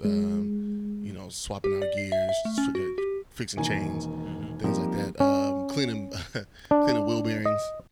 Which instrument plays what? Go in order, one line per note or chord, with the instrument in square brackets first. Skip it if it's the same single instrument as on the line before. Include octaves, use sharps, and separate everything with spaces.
[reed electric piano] G#3
[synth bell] G4
D5
C7
E5
E5
A3
C#4
F#4
G4
[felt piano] E1 D#3 A#3 G#5
F3 G3 A#3 C4 D#4
[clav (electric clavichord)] C#4
D4
D#5